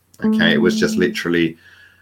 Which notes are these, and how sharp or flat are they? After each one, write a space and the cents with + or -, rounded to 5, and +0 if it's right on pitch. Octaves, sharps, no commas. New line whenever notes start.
A3 -15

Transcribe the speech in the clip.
Okay, it was just literally,